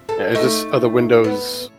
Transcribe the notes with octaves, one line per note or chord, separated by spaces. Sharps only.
A4
A3 D#4
B3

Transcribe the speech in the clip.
Yeah, is this are the windows